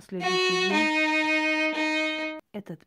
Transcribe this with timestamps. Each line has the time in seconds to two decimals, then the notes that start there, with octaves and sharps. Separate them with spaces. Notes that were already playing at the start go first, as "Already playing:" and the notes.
0.21 F#4
0.73 D#4
1.74 D#4